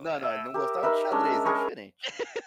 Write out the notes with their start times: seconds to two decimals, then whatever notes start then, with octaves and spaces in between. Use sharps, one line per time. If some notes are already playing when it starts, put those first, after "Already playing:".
0.23 E5
0.54 G4 A#4
0.83 D#4 A#4 B4 E5
1.11 G#3 C#4 D4 A#4
1.45 G#4 A#4 B4 C#5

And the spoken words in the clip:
Não, não, ele não gostava de xadrez, é diferente.